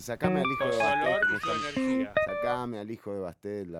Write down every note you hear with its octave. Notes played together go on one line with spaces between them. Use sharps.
F#3
D6
C#5
G#5
D#5
F#6
D#6
C4
D#5
D5